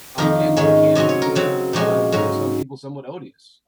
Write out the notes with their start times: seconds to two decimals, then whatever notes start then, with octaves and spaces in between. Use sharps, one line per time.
0.18 F2 D#3 A#3 A#4
0.57 G#2 D#3 G#3 C#4
0.95 C3 F#3 C#4 D#5
1.09 C#5
1.22 A#4
1.35 C#3 F#3 C4
1.73 A#2 F3 G#3 C#4 F#4
2.12 G#2 F#3 C#4